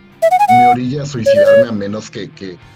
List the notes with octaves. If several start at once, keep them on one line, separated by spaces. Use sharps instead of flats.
E5
F#5
G#5
F#5
C#5
D5
C#5